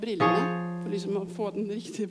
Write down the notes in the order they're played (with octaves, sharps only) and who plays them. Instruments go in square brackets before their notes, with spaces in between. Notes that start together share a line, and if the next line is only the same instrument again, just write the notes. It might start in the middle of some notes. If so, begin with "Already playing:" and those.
[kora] F3 G#4 C#5